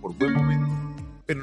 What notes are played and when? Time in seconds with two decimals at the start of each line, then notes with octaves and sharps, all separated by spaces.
0.21 C#4
0.28 A#3
0.35 D3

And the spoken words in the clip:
por buen momento, pero